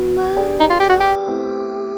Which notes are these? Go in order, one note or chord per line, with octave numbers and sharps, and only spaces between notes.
D#4
F4
G4
F#4
G4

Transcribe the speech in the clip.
们的